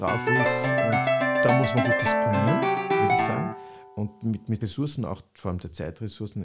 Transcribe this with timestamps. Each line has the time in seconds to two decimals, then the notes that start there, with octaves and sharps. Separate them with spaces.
0.07 B2 F#4
0.27 A4
0.35 B2 D5
0.46 C5
0.64 C3 D5
0.78 E5
0.92 C3 F#5
1.07 E5
1.20 C4 D5
1.35 D5
1.48 A3 F#5
1.63 E5
1.77 C4 E5
1.85 D5
1.91 C5
1.99 D5
2.06 A3
2.33 C3 C5
2.47 E4
2.62 F#3 G4
2.77 G4
2.90 E3 G4
3.10 F#5
3.19 A2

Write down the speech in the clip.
drauf ist. Und da muss man gut disponieren, würde ich sagen und mit, mit Ressourcen, auch vor allem der Zeitressourcen,